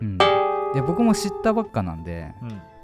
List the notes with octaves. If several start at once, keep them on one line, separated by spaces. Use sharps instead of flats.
G3 G4 G#4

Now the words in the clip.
うん、で僕も知ったばっかなんでうん。